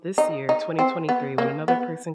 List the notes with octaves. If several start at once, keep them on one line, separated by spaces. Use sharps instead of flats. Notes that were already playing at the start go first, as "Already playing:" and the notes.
D#4
D#4
C4
B3
A#3
B3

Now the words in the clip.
this year, 2023, when another person